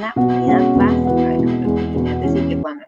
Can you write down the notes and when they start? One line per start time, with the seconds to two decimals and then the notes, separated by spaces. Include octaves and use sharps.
0.16 B2 B3 F#4
0.47 B2 G#3 C#4 F#4
0.75 E2 B2 G#3 B3
1.05 E3 B3 F#4
1.35 B2 G#3 E4
1.65 E2 E3 G#3
1.94 E2 B2 B3 F#4
2.23 E2 E3 G#3 C#4